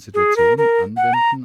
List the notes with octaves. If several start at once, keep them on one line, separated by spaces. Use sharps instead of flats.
G#4
A#4
A#4
F#5
A#5